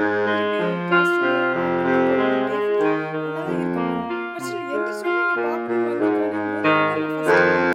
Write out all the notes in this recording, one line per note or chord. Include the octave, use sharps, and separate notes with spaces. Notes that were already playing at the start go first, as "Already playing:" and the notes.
Already playing: G#2
G#3
F3
F4
C3
F2
C3
G#3
G#3
D#3
D#3
F2
A#3
F4
F4
G#3
F4
A#2
A#2
G#2
G#2
D#3
D#3
F2